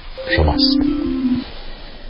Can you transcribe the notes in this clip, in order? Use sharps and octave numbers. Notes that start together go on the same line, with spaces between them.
C5
E4
D4
C4
D4
E4
C4
B3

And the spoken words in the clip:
شماست.